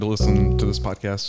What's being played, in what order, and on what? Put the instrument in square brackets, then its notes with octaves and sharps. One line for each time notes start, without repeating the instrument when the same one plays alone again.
[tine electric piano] B1 F#4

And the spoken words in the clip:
to listen to this podcast